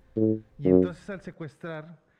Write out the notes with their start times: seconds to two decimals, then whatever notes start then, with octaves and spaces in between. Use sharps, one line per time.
0.17 A2
0.66 F#2